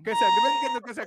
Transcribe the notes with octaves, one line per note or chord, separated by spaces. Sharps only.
A#5